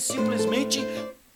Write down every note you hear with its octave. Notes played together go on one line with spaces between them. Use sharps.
D5
A2 A3 D4 C5
A4
C5
C5
D5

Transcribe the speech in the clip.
simplesmente